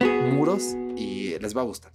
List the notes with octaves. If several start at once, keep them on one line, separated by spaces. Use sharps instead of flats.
B3 F#4 G#4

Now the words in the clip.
muros y les va a gustar.